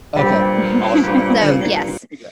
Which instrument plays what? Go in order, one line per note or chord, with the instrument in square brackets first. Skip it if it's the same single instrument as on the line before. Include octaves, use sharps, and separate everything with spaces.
[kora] G2 G3 C4 G4 [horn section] A#2
[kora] G2 G3 C4 G4